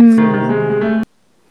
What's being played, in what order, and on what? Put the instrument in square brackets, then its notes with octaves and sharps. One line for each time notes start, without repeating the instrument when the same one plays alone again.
[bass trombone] C3 [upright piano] D#3
[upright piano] D#3
G#3
G#3
A3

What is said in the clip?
うん。